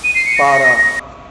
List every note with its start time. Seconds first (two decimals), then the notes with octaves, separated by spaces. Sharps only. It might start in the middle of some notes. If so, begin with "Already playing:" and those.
0.04 D#7
0.15 C7
0.26 C#7
0.37 A#6
0.48 A#6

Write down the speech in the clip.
para